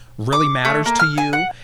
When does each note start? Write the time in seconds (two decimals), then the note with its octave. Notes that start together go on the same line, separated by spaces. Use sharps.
0.33 D6
0.65 A3
0.86 A#3
0.99 F6
1.18 G#5
1.33 F#5